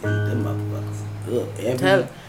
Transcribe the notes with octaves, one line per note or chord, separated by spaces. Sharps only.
G#2 F#6 G6